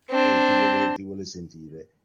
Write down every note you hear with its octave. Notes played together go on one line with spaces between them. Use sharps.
C4 D4